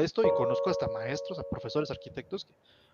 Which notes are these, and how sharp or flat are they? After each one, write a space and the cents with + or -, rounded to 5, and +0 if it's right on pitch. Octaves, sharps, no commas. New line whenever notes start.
A#4 +0 C#5 +0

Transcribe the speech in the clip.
esto y conozco hasta maestros, a profesores, arquitectos, que